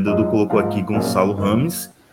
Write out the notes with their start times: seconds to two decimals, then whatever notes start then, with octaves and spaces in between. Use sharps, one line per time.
0.06 F#2 F3 G#3 D#4 D#5
0.50 G#2 F3 A#3 D#4 F5
0.93 A#1 A#2 F#3 A#3 C#4 F5
1.38 F#2 D#3 A#3